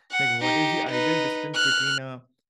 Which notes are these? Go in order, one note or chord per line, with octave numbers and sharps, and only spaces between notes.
F#5
D#4 G4
D#4 B4
F6 F#6